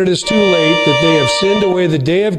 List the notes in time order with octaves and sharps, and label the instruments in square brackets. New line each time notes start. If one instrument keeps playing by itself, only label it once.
[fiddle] A#4 D5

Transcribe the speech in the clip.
it is too late that they have sinned away the day of